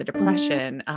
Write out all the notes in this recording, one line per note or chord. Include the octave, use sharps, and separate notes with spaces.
D4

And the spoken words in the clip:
the mm-hmm. depression, mm-hmm.